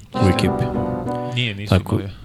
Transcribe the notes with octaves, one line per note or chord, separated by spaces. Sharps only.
C2 B2 B3 C4 D4
C2 B2 G3 B3 D4
C2 B2 F3 B3 D4
B2 B3 D4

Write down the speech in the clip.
u ekipi. Nije, nisu Tako, imali.